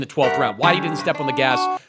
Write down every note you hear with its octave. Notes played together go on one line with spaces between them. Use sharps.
G2 G4 A#4 E5 F#5
D3 D#3 G3 C#4 G4
G2 C3
D4
F#4